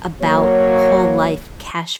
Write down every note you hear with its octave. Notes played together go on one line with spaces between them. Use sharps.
F#3 A#3 C#5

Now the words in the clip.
about whole life cash